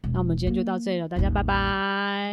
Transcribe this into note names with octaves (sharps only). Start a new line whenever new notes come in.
E1
A#3
A1 D#2